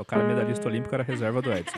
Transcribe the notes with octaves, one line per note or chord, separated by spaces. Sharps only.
G#3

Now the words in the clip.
O cara medalhista olímpico era reserva do Edson.